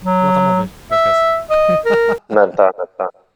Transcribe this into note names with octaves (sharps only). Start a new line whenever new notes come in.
F#3
E5
D#5
A#4